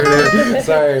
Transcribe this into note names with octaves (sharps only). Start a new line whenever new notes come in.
G#4
D5
A4
D#5